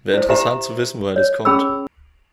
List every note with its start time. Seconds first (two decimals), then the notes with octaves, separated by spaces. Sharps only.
0.14 E4 C5
0.29 E4 G4 C5 E5 A#5
1.16 C#5
1.45 C#4 G#4 B5 E6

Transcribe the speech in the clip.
Wäre interessant zu wissen, woher das kommt.